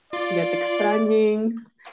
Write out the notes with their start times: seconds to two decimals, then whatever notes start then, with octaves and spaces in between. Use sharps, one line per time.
0.13 F4 D5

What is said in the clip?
ya te extrañen,